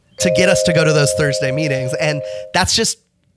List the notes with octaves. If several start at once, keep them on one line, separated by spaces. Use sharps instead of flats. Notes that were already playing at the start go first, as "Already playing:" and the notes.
C5 D#5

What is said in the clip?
to get us to go to those thursday meetings. And that's just